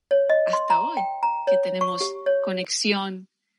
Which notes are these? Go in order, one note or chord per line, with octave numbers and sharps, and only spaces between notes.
C#5
D#5
C6
A#5
G5
A#5
C#5
C#6
G4
C#5